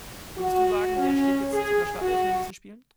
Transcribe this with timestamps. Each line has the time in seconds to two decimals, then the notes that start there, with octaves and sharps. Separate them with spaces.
0.37 F#4
0.97 C#4
1.51 G#4
2.01 F#4